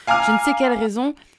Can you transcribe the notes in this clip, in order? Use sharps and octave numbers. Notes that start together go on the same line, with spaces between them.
F5 G#5 A#5 D6 F6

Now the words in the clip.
je ne sais quelle raison,